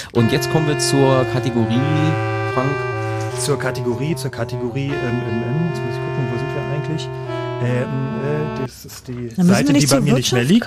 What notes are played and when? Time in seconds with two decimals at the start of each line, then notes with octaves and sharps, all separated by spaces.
0.16 C3 F4
0.94 B2
1.15 A2
1.35 A2
1.54 A2
1.73 G4
2.52 B2
2.92 A2
3.31 B2
4.10 C3
4.30 B2
4.50 B2
4.69 A2
4.88 B2 F4
5.28 F4
5.68 C3
7.25 B2 E4
7.65 A3
8.04 B2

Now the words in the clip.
Und jetzt kommen wir zur Kategorie, Frank. Zur Kategorie, zur Kategorie ähm, ähm, ähm, jetzt muss ich gucken, wo sind wir eigentlich? Ähm, äh, das ist die Seite, die bei mir nicht mehr Wirtschaft liegt.